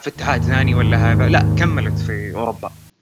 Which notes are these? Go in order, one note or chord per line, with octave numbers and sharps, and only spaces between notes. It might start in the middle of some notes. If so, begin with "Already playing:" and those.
D#2 G#2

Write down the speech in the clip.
في اتحاد ثاني ولا هذا لا كملت في أوروبا.